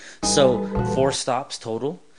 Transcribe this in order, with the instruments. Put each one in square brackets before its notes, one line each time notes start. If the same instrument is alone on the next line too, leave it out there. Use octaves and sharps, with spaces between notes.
[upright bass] A1 [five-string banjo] E3 D#4 [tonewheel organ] G3 A4 B4
[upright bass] A#2 E3 [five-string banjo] F3 F#4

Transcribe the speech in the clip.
So four stops total.